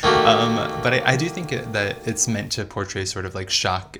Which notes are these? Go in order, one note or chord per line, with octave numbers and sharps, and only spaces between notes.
D#3 A3 A#3 F#4 G4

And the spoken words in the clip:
um, but I, I, do think that it's meant to portray sort of like shock